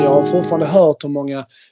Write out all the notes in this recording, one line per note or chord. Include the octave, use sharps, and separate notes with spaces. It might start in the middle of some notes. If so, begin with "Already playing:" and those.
Already playing: A#2 D#3 F#4 G#4
G#3
G#3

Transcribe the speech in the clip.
Jag har fortfarande hört hur många